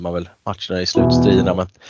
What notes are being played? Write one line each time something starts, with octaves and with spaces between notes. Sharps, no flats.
E2 B2 B3 E4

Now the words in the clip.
man väl matcherna i slutstriderna. Man